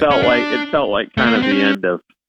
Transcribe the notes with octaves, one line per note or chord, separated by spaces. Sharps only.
C#4
D4
A3
A#3
B3
C4
C#4